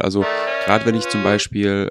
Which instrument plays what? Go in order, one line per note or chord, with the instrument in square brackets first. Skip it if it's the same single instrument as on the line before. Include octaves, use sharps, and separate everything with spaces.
[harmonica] D#3 A3 [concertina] A#4 D5 [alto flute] E5
[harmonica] C#4
[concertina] F4 [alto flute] B4
[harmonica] C#4
[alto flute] G4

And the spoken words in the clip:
Also gerade wenn ich zum Beispiel